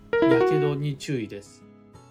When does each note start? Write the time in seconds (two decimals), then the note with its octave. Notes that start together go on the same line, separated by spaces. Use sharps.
0.13 A#4
0.22 E4
0.31 A#4
0.41 F#4